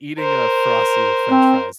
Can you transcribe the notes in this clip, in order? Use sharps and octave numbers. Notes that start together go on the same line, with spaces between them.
A#4 C5
C4